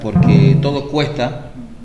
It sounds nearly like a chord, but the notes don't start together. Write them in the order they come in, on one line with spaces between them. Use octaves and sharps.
F3 C#3 B3 E3